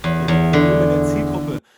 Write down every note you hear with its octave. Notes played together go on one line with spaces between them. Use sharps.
E2
E2
D3